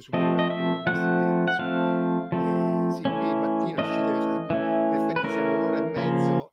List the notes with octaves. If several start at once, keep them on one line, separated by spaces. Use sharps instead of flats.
F3 A3 C4 D#5
D#5
E5
F3 A3 C4 F#5
F#5
F3 A3 C4 F5
F3 A3 C4
E3 A3 C#4
E3 A3 C#4 D#5
E3 A3 C#4
B4
E3 A3 C#4 A#4
C#3 F3 A#3 C#4